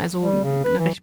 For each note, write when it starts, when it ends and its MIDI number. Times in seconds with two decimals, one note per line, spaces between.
0.23 0.40 55
0.44 0.62 49
0.64 0.76 71
0.79 0.90 52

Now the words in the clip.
Also eine recht